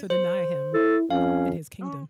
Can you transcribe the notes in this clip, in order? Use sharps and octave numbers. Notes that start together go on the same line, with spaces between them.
C5
E4 A4
F2 C#4 F5